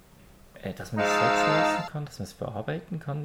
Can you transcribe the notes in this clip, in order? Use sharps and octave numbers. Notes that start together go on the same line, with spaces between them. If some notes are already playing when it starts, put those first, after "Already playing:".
G#2 F3 G#3 D#4 F5 A5 E6